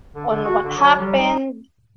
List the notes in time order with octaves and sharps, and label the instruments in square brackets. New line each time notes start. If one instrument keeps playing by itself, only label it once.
[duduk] D3
D3
F#4
D3
F#3
G3
D#4